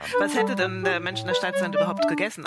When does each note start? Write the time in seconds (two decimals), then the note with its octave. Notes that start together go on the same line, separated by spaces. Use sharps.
0.14 D4 B4
0.37 G3 A4
0.60 A2 F#4
0.83 A2 G4
1.06 A2
1.29 G3 B4
1.53 G3 C#5
1.75 G3 D5
1.99 D4 E5